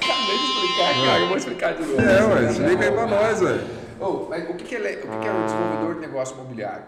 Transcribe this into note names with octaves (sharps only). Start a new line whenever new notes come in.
G5 C6
A#1 E2 A2 A#4 G6 E7
A2